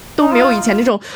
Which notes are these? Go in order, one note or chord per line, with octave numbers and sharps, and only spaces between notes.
D#4
F4